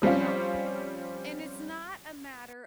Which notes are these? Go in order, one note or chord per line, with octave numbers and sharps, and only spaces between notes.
F3 G3 C4 C#4 F4